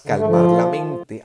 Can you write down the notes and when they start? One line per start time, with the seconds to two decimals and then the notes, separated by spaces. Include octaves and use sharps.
0.08 D3
0.17 A3
0.27 F3